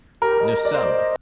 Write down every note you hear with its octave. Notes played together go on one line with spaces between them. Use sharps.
G4 A#4
D#5
D#5
D5
C5 D#5